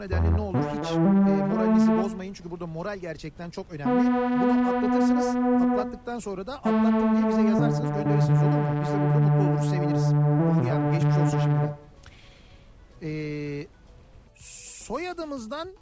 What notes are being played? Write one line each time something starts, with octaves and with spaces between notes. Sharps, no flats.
E2
B2
D3
E3
G3
A3
B3
A3
D3
D3
D3
D3
E3
B2
D3
D3
D3